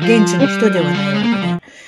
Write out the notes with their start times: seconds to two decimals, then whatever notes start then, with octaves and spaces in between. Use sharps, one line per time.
0.02 F3
0.40 G3
0.76 F3
0.94 G3
1.14 G#3
1.23 A#3
1.32 G3
1.42 F3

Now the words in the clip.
現地の人ではないわけで。